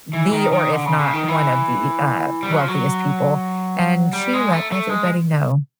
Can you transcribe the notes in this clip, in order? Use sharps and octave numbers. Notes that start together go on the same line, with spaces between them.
E3
D#3
D#3
D3
C#3
C#3
D#3
E3
G3
F#3
F3
F#3
G3
G#3
A3
A3
G#3